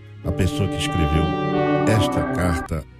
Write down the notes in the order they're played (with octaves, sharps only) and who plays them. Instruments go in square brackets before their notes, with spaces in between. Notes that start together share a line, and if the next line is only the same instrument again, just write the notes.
[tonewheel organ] D3 [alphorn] G4
[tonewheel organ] D3
D3
D3
F#3
D3
[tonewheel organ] D4 [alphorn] F#4
[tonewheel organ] D4
[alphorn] E4
[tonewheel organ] C3
G4
G4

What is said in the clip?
a pessoa que escreveu esta carta